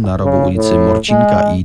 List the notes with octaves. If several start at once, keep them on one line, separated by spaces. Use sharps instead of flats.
C#3
A2
G#3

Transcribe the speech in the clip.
na rogu ulicy Morcinka i